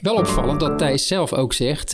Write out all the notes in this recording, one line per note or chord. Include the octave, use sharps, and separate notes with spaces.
G2 F#3 A3 D6
C6
D6
D2 D3 A3 E6